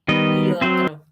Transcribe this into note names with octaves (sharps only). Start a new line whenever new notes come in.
D#3 G3 B3 D#5
F#3 C4 C5